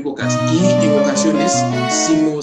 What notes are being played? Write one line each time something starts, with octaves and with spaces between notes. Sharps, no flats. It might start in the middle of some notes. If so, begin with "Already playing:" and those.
B2 D#4 D#5
B2
B2 D4 D5
G#3
C#4
G#3
C#4 F4 F5
B2
A3 F#4 F#5
D#4
A3